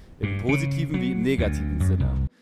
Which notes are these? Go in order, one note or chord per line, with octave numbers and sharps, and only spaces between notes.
G2
C#3
F#3
D2
F#2
C2